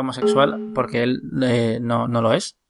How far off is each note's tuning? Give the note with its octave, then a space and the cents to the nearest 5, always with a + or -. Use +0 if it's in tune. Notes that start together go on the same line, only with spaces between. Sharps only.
A3 +0 G#4 +10